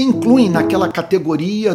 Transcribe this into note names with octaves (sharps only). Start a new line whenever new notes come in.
G#2 E3
G#2 E3 E4 G#4
G#4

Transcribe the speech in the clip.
inclui naquela categoria